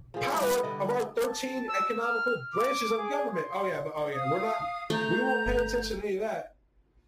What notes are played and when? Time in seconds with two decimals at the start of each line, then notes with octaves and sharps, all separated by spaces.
0.14 F3 F4 G#4
0.33 G3 E4 G4
0.45 B3
0.63 D3 E4 D#5
1.27 A5
1.69 E6
2.01 F6
2.54 D6
2.98 G#4
3.34 C6
4.12 F5 D#6
4.90 A3 A#5 G6
5.46 G1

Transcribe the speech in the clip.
power of our 13 economical branches of government. Oh yeah, but oh yeah, we're not. We won't pay attention to any of that